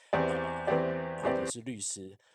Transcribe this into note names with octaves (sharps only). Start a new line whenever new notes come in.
E2 E3 C4 G4 D5
E2 E3 C4 G4 D5
E2 E3 C4 G4 D5